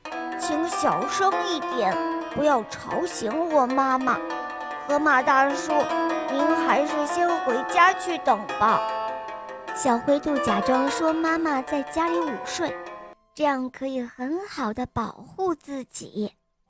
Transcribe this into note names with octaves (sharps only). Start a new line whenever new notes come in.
D#4
B3 E4
G3
F4
B3
G#3 G4
B2
G4
B2
F3 F4
C#3
F4
G#3
D#3 E4
A#3
D#4
A#3
C#4
C#4
F3
D#3
A#3
A#3
C4
C4
D#4
E3
B3 D4
B3
D4
D3
F#3 C#4
F#3
D4
F#3
F3 E4
A#3 F4
D#4
A#3 E4
F#3 D#4
C#3 D#4
E4
B3
G#3 D#4
G#3 D4
D#3 F4
C#4 F#4
F3 A4
F3 G#4
C#3 F#4
C#4
C#4
C3 G#4
A3
C3
C3
G#3
C3
F#3 A4
F#3
B2
E3
D5
A#3 C#5
C5
A#3
B4
D#3 A#4
D#3
D#3
D3
D3
D3
A3 B4
C5
B4
F#3
C#4
F3
G#3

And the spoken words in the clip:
请小声一点，不要吵醒我妈妈。河马大叔，您还是先回家去等吧。小灰兔假装说：“妈妈在家里午睡，这样可以很好的保护自己。”